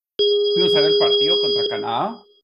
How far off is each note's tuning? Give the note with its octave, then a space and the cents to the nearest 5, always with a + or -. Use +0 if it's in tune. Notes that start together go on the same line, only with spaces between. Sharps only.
G#4 -20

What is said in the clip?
fuimos a ver el partido contra Canadá.